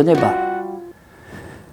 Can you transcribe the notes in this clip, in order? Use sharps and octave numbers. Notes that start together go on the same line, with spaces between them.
G3 F4 F#4 F#5